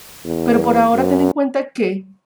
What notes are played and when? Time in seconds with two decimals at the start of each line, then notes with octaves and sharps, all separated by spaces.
0.24 E2
0.94 F#2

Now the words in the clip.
Pero por ahora ten en cuenta que